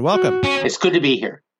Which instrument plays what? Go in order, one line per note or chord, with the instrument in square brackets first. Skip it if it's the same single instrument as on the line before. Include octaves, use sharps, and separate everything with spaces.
[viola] F#4
[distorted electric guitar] C#4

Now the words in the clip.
Welcome. It's good to be here.